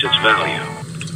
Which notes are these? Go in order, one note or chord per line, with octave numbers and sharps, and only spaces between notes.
B2 C#4
D4
B2
F#4
E2 A4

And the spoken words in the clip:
its value.